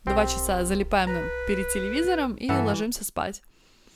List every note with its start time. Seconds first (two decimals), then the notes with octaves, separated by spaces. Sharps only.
0.07 B1 C4 G4 A#4 G5
1.07 B4 A#5
2.49 G2 E3 A4 E5 F#5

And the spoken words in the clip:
два часа залипаем перед телевизором и ложимся спать.